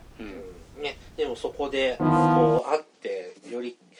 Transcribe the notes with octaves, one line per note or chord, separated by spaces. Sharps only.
D#3 F3 B3 E4